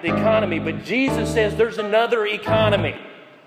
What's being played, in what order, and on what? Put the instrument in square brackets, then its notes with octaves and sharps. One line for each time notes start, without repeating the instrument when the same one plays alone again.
[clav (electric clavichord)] G#1 G#2 F3 G4 D5 D#5
D#2 D#3 A3 D4
D#5
A1 G#2 B3 E4 A5